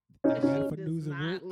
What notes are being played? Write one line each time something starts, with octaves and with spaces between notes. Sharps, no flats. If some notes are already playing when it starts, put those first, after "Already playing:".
C#4 D#4
C#4 D#4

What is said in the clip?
I got it for news and rumors.